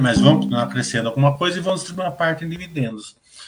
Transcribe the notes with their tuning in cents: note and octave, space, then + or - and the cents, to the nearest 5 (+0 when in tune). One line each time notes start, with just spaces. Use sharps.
G3 +30 C4 -5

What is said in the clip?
mas vão continuar crescendo alguma coisa e vão distribuir uma parte em dividendos.